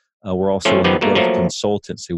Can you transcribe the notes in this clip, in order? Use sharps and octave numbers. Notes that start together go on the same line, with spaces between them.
F3 A3 C4 C#4
D#3 F3 B3 G4
B2 A3 A#3
F3 F#3 A3 A#3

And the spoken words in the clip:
Uh, we're also in the growth consultancy.